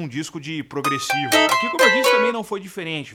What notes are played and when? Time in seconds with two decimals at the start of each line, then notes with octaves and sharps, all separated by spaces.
0.84 D#6
1.10 G5
1.32 D#4 A4 E5
1.49 E5 C6
1.79 C5 A5 B5
2.04 C#4 B4 C#5